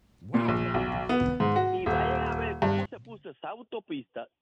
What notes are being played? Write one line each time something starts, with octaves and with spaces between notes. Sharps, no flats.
A#2
A#1
B1
B3
G#2
F#4
D#1
G2